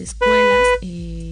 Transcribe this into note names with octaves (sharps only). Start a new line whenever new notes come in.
B4